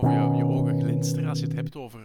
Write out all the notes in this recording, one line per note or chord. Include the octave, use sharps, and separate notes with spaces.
B2 D#3 C4 C#4